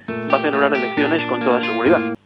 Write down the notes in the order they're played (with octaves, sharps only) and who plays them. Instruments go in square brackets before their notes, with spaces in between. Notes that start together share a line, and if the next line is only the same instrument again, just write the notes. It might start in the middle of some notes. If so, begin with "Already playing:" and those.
[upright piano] A#2 [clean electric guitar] A3
[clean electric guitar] G4
A3
G4
[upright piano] A#2 [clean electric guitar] D4
[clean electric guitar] D4
A#3
F4
[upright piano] A2 [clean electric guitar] A#3